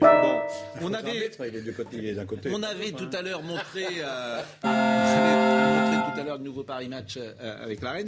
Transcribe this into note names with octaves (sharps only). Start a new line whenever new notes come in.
D#4 D5 E5
C3 A3 F5 A5